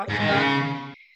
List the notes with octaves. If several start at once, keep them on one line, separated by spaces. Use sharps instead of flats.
G#2
D#3
C#3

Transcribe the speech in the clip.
auttaa